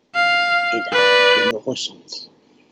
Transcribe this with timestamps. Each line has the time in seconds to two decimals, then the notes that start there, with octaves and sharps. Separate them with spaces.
0.15 F5
0.92 B4 D5